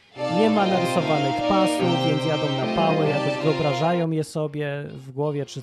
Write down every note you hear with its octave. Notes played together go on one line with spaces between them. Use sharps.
C3 D#4 A4 D5 F5 A5
A#2
A2
A#2 F4 C5 D#5 G5
C3
C3
A#2 A3 C4 D#4 A#4 F5
A#3 D#4 A#4 D5
C3 G4 C5 G5
D#4 G4 C5 G5
A3 F4 C5 D#5
G3
D#3
C3 D#4 G4 D5 A5
C4 F4 A#4 F5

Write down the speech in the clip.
Nie ma narysowanych pasów, więc jadą na pałę, jakoś wyobrażają je sobie w głowie czy